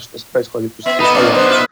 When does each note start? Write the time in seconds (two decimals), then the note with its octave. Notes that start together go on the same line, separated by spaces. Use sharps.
0.86 B3 E5
1.00 B3 D#4 A4 B4 D#5
1.15 A3 C#4 D5
1.34 D3 D4 C5
1.49 F4 B4 E5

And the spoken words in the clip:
что происходит у, у столов,